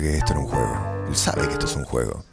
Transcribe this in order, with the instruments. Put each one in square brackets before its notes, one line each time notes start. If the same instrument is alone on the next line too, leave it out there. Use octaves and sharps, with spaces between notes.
[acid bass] A#2 [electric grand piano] A5
[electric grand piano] G1 A5
[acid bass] G2
[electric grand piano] D3 G#4 F6
[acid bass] D#3